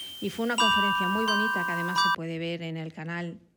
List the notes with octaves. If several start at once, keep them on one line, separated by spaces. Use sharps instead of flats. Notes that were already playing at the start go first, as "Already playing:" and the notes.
Already playing: G7
B5 D6 G6 F7
C6 G6
B5 D6 G6